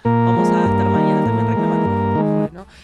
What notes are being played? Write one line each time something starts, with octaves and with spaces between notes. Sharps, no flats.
A#2 A#3 A#4
F3 G#3
G2
D#3 G3
A2
E3 G#3
G2
D#3 G#3